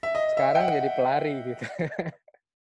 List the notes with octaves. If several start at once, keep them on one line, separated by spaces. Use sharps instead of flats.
E5
D#5
E5
G5
F#5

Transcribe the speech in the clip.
Sekarang jadi pelari gitu.